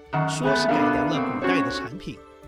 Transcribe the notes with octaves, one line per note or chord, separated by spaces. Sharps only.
F#2 D#3 F#5
A3 B3 G#4
B3 D4 A4 A#4 F5
B2 C4
C#4 F#4 C5 C#5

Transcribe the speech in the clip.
说是改良了古代的产品，